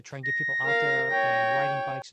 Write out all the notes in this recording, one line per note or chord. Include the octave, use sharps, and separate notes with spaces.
A#6
A#4 F5
C#5 G5